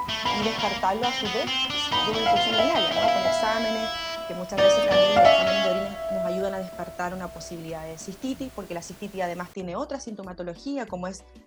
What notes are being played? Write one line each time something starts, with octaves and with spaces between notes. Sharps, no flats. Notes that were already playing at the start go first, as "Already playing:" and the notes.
Already playing: B5
A3
A#3 B5
A3
A#3
C4
B3
C4
D4
D#4 B5
E4
F5
F4
F4
E4 E5
D#4
E4 E5
F5
E4
E5
D#4 D5
D4 D5
F5
C#4 E5
C#4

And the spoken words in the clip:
y descartarlo a su vez de una infección urinaria, ¿no?, con exámenes, que muchas veces también los exámenes de orina nos ayudan a descartar una posibilidad de cistitis, porque la cistitis además tiene otra sintomatología, como es